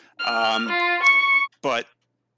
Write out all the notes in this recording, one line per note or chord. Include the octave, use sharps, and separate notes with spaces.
F6
F4
C#6